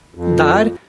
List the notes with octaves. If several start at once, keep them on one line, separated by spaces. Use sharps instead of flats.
F2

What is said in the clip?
der